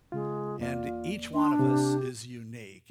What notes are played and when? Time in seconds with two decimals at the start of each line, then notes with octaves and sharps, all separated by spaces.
0.12 C#3 G#3 F4
0.60 E2 A#3 F4 D5
1.34 D4 C6
1.59 C3 G4